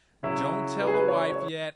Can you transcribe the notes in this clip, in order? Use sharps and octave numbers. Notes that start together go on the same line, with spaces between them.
C#3 F#3 E4 E5
B4
G#4
B4
C#5
C#5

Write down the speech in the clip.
Don't tell the wife yet.